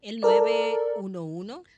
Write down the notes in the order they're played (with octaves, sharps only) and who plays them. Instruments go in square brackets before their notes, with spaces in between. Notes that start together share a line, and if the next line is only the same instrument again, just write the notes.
[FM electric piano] A4 A#4 D5